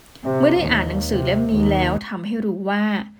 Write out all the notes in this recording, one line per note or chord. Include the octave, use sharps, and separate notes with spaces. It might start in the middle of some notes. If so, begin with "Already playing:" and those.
C3
D#2
C3
D#2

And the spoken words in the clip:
เมื่อได้อ่านหนังสือเล่มนี้แล้วทำให้รู้ว่า